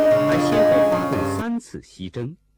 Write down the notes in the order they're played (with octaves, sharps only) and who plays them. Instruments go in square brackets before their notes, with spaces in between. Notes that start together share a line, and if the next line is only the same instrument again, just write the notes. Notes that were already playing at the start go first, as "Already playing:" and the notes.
Already playing: [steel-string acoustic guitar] G#3 [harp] D4
[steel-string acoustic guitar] C#3
F2
G#3
[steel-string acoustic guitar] F2 [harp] C#4
[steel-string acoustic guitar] C#3
G2